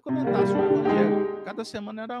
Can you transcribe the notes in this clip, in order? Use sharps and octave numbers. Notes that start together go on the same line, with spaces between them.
C3
G3 A#3
G3
D4 G4
D3
G#3 D#4 G4